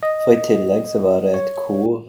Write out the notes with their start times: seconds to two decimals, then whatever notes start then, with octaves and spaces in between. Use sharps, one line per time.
0.03 D#5
1.34 C#5